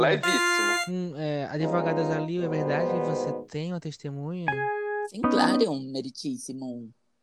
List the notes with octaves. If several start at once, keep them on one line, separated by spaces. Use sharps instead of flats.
F4 F5 C7
G3 G#3 B3 C#4 D#4 F4
D#2 G#2 B2 G3 B3 C5
G#4 G#5
B3 C#4 D#4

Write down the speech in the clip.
Levíssimo. Hum, é, a advogada já leu, é verdade que você tem uma testemunha? Sim, claro, meritíssimo.